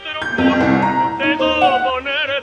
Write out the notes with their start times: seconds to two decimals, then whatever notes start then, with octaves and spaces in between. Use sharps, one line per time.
0.22 G6
0.38 F2
0.61 C2
0.82 A#5
1.23 D#4
1.39 C5
1.61 F#5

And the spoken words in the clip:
trop court pour goûter au bonheur